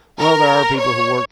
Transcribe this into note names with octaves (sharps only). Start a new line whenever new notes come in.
A#4
C#5